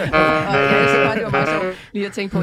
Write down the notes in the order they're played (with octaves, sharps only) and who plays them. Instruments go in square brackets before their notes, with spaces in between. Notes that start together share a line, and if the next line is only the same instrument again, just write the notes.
[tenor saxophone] D#3
C#3
C#3
D#3
F#3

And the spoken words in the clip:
og, og ja, jeg synes bare, det var meget sjovt lige at tænke på.